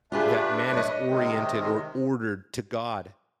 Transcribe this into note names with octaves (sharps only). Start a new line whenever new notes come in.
A3 D4 F4 G4 G#4 B4
C#5 D#5
C3 D#3 G#3